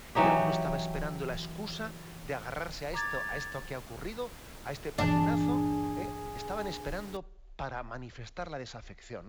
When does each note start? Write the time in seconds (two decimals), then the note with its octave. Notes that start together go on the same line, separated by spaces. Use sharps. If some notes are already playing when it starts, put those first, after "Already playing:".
0.15 E3 F#3 D#4 G4
2.94 A#5 D6 G#6 A6
4.98 G1 A#2 E3 D4 G#4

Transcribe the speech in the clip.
y alguno estaba esperando la excusa de agarrarse a esto, a esto que ha ocurrido, a este patinazo, ¿eh? estaban esperando para manifestar la desafección.